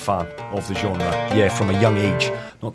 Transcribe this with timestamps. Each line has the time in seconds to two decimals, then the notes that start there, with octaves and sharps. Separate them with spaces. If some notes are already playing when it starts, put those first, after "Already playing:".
0.01 D3
0.20 D3
0.38 A#2
0.57 A#2
0.75 D3 A#3
0.94 D3
1.00 A#3
1.12 A#2 A#3
1.31 A#2 C4
1.49 A#2 A#3
1.62 A3
1.68 A#2
1.74 A#3
1.86 G3 A3
2.05 C3
2.24 A#2